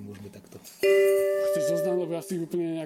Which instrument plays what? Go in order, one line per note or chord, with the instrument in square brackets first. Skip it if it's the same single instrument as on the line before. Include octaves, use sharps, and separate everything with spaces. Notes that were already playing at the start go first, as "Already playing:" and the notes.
[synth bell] G4 [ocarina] D5